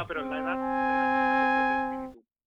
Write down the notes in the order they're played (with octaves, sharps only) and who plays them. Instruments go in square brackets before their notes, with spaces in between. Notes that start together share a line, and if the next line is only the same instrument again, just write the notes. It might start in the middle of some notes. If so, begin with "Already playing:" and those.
[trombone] C4
[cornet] G#5